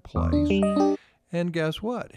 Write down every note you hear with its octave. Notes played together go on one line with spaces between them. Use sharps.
E2
D4
G3
D#5
D4 G4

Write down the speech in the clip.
place. And guess what?